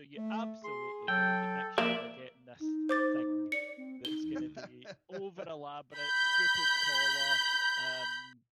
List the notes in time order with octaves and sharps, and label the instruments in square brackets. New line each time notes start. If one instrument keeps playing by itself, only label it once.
[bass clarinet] A3
[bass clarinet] G#4 [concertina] C6
[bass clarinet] F#3 [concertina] A4 [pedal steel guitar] G5
[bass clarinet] F3 [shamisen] A#3 [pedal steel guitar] D5 E5
[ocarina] D#4
[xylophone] C5 D6 A6
[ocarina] D5 [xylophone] C#7
[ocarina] C4
[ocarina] D#4 [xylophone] G7
[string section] B5 G6